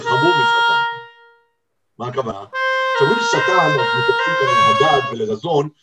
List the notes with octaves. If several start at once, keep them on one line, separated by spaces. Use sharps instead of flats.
A#4
C5
A#4
C5
A#4
C5
C#5
C#5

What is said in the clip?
חמור משטן. מה הכוונה? כשאומרים שטן, אז מתייחסים כאן להדד ולרזון,